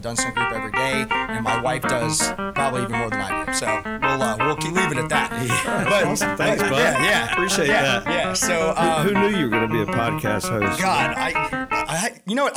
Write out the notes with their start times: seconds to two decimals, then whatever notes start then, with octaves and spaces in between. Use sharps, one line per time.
0.18 C4
0.37 G4 A#4
0.55 C4
0.74 G4 A#4
0.92 A3
1.11 C4 G4 A#4
1.29 A3
1.47 C4 G4 A#4
1.65 D#3
1.84 F#3 A#3 D#4
2.02 D#3
2.20 F#3 A#3 D#4
2.39 G3
2.56 A#3 F#4
2.75 G3
2.93 A#3 F#4
3.12 C4
3.30 D#4 G4
3.48 C4
3.67 D#4 G4
3.85 A3
4.02 D#4 A4 C5
4.21 A3
4.40 D#4 A4 C5
4.58 D#3
4.76 A3 C4 F#4 A#4
4.95 D#3
5.13 A3 C4 F#4 A#4
5.31 A#3
5.50 F#4 C5
5.67 A#3
5.86 F#4 C5
6.04 D3
6.22 G3 D4
6.42 D3
6.59 G3 D4
6.77 A#3
6.95 F#4 C5
7.14 A#3
7.32 F#4 C5
7.51 G3
7.69 A#3 D4
7.88 G3
8.06 A#3 D4
8.24 F#3
8.42 A3 C4
8.61 F#3
8.79 A3 C4
8.97 A3
9.15 D#4 F#4 A#4
9.34 A3
9.52 D#4 F#4 A#4
9.71 D#3
9.88 F#3 C4
10.07 D#3
10.25 F#3 C4
10.44 F#3
10.62 A#3 D#4 F#4
10.80 F#3
10.99 A#3 D#4 F#4
11.17 C4
11.35 D#4 A4
11.53 C4
11.71 D#4 A4